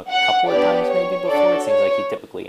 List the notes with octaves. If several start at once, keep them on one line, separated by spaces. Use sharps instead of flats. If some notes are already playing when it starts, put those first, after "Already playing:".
F#5
B3 D4 G4 D5
C#5
D4 F#4 A4 D5
C#5